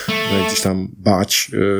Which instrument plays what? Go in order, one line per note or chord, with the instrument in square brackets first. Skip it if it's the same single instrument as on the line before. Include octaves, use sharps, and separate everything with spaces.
[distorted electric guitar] A3